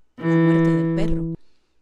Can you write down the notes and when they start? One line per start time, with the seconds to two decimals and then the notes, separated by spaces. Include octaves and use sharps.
0.19 E3